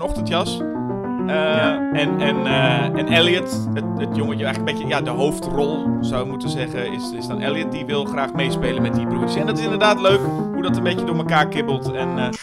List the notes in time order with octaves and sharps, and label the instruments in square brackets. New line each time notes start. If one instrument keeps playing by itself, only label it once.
[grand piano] D4
A2
F3
A#3
D#4
B2
G3
B3
F#3
F#3
A3
C#4
C#4
D#3
F#3
A3
C4
C#3
E3
G3
D#4
A#2
G3
C4
A2
A2
F3
A#3
A2
A2
F3
A3
A3
C3
D#3
F#3
E4
F3
A#3
C#4
A#2
A#2
G3
B3
D#3
D#3
G3
B3
F4
B2
G#3
C4
B2
B2
G#3
B3
F4
E3
G3
C4
A#2
A#2
F3
A#3
D#3
D#3
G3
B3
B3
C3
D#3
G#3
C#4
A#2
F#3
A#3
E3
E3
G3
A#3
C3
C3
F3
A3